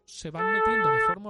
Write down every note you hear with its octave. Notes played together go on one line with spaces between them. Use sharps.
A4